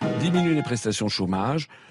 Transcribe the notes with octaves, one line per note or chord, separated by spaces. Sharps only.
B2 D#3 E3 G3 G#3 B3
F4 F5 G#5